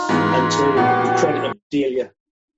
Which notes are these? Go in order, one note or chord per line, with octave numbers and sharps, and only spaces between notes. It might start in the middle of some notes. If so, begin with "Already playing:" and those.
Already playing: D#4 F4
G#2 E3 G#3 B3
A#2 F3 G#3 B3 F#4
G4
F#4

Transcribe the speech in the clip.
And to the credit of Delia,